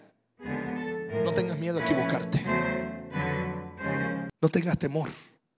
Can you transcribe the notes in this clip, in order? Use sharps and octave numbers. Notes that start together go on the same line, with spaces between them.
D#2 D3 F3 G#3 B3 G#4
A4
A2 F3 G#3 A#4
A#2 F3 A3 C#4 E4 B4
E2 C#3 F#3 A3 C5
F2 D3 F#3 B4
D#2 C#3 F3 G#3 C#4 C5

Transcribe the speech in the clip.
No tengas miedo a equivocarte. No tengas temor.